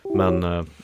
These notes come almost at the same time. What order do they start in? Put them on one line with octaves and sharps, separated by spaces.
G4 E4 F#4 C#5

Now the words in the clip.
Men eh,